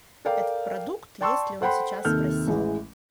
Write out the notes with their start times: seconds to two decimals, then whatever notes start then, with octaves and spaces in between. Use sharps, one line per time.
0.25 A4 A#4 D5 F5 G5
1.21 D5 G5 A5 C6 C#6 E6
1.61 A4 C5 F#5 G5 B5 C6
2.05 D#2 C3 D#3 A4 F6 G6
2.47 A1 E3 G#3